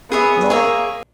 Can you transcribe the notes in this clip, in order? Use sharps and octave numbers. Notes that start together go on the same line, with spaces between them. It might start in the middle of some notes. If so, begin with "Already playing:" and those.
B3 G#4 C#5 E5
A#3 G#4 C#5 E5